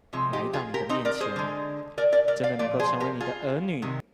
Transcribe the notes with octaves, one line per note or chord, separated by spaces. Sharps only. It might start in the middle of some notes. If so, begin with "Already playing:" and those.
C3 F3 G#3
D#4 G4
F4 G#4
G4 A#4
C4 D#4
A#4 D5
G#4 C5
D3 G#3
A#4 D5
A#4 D5
A#4 D5
D5 F5
A#2 F3 D5
G#4 C5
G4 A#4
F4 G#4
C3 D#3 G#3